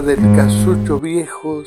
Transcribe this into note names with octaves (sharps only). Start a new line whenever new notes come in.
G#2